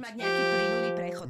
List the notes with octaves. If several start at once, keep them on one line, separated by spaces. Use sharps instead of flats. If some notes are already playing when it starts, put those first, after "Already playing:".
F3 G4